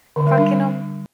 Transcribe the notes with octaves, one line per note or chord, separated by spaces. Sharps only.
D3
G3
D4